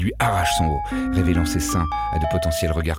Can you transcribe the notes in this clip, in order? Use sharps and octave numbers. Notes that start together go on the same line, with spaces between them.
F5
G#5
C4
B3
D4
D6
G#5
E5